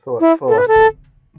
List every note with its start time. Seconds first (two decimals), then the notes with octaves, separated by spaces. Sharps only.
0.20 E4
0.48 A4
0.58 B4
0.68 A4